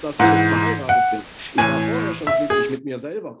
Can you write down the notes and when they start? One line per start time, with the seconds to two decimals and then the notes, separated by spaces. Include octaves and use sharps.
0.19 G#2 E3 F#5
0.89 F#5
1.58 A2 E3 G#5
2.27 E5
2.50 G#4